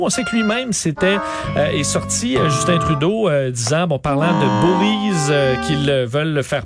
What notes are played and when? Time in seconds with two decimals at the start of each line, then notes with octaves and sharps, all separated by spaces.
0.13 F5
0.97 G#3 D4
1.13 D#4 E4 C#5
1.43 G1 A2 C#5
2.35 B1 A#2 D#3 A3 G4
4.06 C#4
4.21 G#2 G3
4.69 C4
5.10 G4
5.37 D#2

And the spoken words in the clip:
On sait que lui-même c'était euh, est sorti, euh, Justin Trudeau, disant, bon, parlant de bullies, euh, qu'ils veulent faire